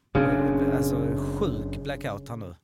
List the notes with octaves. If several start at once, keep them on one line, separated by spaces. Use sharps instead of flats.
F#1 C#3 C4 D4